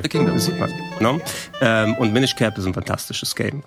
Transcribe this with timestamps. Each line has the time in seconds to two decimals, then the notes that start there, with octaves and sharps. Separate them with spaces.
0.15 D#3 F3 A4 A5
0.92 C#5
1.53 D5
1.75 E5
2.00 G5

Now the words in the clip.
The Kingdom. Sieht man. No? Ähm, und Minish Cap ist ein fantastisches Game.